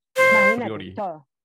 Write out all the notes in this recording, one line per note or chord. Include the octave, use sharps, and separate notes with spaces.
C5